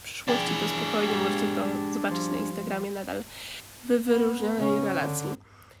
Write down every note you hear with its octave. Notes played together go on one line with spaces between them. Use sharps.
D4 G#4 D5 G5
F#2 E3
G#2 G4
F3 G3 C5
B3
C#3 C#4
D3